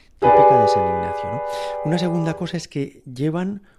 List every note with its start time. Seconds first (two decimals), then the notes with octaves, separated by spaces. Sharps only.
0.22 G4 G#4 B4 D5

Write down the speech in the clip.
típica de San Ignacio. ¿no? Una segunda cosa es que llevan